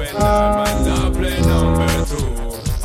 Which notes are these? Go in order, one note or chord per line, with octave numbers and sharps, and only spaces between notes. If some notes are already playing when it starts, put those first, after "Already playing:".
G#3
C2
E2